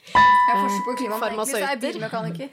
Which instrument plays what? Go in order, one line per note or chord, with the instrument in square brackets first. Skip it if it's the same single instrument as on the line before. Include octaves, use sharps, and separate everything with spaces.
[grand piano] B5 A6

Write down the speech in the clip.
Jeg forsker på klima, men egentlig så er jeg bilmekaniker.